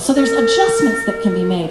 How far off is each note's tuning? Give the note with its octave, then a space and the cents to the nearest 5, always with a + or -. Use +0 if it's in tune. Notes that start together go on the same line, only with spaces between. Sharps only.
A#4 -35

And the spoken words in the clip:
So there's adjustments that can be made.